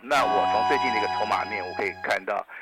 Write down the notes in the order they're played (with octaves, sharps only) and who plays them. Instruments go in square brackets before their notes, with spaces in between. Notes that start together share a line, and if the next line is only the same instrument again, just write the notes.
[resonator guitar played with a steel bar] F#2 [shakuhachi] F#5 [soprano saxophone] G#5 [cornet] B5